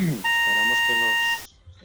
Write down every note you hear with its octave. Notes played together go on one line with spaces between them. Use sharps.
A#5